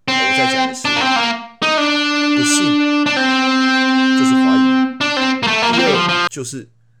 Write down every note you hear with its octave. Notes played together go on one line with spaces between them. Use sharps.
C4
D4
A#3
C4
A#3
D#4
D4
D4
C4
D4
C4
A#3
A3
A#3
A#3
C4
G3
F3
F3